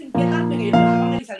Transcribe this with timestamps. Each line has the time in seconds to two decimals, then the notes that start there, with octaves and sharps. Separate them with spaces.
0.14 A#2 F3 A#3
0.73 A#2 F3 A#3 F5